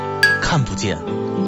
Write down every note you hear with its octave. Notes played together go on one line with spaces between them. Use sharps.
G#6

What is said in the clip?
看不见，